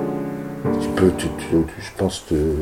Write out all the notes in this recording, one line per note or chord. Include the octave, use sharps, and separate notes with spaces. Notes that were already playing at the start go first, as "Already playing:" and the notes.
Already playing: D3 F3 G#3 C#4 F#4
D#2 D3 G3 A#3 D4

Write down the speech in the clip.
Tu peux, je pense, te